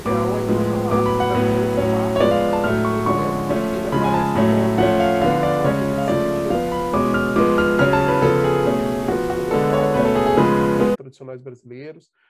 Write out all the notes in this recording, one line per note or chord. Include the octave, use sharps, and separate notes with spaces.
A2 F#3 B3 D6
A2 F3 G#3 B3
A2 F#3 B3 D6
B5
F#5
A2 F#3 B3
A2 F#3 C#4
C#5
F3 G#3 B3 D5
F5
A5
A2 F#3 A3 F6
C#6
D3 F3 G#3 C#4 C#6
F3 A3 C#4
C#3 F3 G#3 B5
G#5
A5
A2 F#3 A3 C#4
F3 A3 C#4 F#5
F5
D3 F3 B3 F5
D5
C#3 G#3 C#4 C#5
F5
C#3 F3 A3 D5
F3 B3 F5
B5
B2 G#3 C#4 D6
F6
F3 G#3 B3 D6
F6
C#3 F#3 C#4 F6
A5
B4
C#3 F3 B3 A4
G#4
B2 A3 C#4
F3 B3 F#4
F#4
D3 G#3 B3 A4
C#5
B2 A3 C#4 B4
A4
G#4
G#4
C#3 F3 G#3 B3 B4
G#3 B3